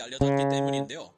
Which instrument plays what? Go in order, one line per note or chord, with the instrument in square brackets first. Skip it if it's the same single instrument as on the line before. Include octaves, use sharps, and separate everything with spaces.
[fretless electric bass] C#3